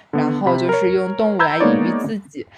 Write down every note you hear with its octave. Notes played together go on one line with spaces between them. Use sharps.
D3 B3
C3 B5
A#4 C#5
A#5 B5 E6 G6 G#6
G#3 A#3 B3 D#4 C#5 D5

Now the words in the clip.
然后就是用动物来隐喻自己。